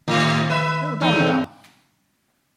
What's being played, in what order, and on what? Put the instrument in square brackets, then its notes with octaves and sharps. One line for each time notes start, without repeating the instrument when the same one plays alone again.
[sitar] A2 C3 [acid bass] D#3
[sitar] B4 E5
E2 A2 D#4
[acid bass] C4